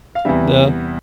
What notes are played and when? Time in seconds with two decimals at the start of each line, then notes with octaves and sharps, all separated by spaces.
0.15 F5
0.25 E2 C3 E3 G3 E5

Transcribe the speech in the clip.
Ja,